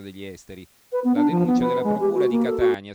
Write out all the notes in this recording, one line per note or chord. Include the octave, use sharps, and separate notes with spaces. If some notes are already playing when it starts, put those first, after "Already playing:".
B4
B3
D4
F3
B3
B4
G#3
G4
F#4
A#3
A4
F#4